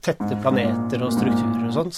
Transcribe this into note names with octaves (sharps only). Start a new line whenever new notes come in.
G#2
G#2
A#2
A#2
G#2
A#2